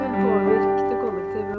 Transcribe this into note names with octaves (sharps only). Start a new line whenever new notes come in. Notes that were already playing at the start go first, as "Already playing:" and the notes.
Already playing: G3 D4 G4
G3
D4 G4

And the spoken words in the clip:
vil påvirke det kollektive,